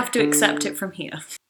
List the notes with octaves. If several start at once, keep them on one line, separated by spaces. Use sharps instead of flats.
D3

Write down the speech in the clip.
have to accept it from here.